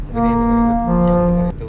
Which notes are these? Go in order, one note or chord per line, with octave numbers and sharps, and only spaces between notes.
A#3
F3